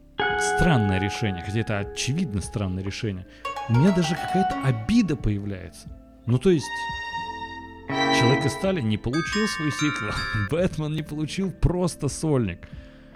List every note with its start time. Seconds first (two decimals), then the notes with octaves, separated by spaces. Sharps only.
0.20 G#4 F#5 F#6
3.45 C#5
3.56 G#5
3.74 A#4
3.87 E5
4.04 G4
4.16 F#4
4.28 F#4
4.51 C#4
6.61 A#5
7.90 C#3 A#3 E4 G5 B6
9.13 D#6 G6 G#6 C#7
9.32 C6 D6 A6 A#6 F7
9.79 E6 F6 D7
10.17 E6 G#6 A6